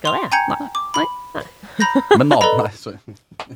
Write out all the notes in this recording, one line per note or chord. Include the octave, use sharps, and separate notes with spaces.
C6 F7
G5 G#5 A#5 G6 G#6 C#7
D6
B5 F#7
A#5 B5 G6 A#6
A4 B4 D5 D#5 A#5 B5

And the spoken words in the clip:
merka det, jeg. Men nab... Nei, sorry.